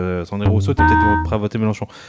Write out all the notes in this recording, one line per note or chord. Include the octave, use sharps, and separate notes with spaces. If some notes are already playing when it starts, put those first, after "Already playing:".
G2
E2 D#4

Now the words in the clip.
Sandrine Rousseau, tu es peut-être prêt à voter Mélenchon.